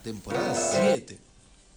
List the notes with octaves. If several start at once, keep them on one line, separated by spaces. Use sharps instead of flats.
C#2 A#2 C#3 B3
E2 E5
D3 G3 C5